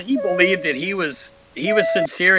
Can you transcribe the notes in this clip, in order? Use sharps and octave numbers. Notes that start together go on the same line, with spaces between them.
D#5
C#5
E5